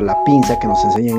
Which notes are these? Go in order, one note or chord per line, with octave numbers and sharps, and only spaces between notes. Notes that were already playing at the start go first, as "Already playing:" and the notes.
F#4 E5 G#5
F#4 E5 G#5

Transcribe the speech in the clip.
la pinza que nos enseñan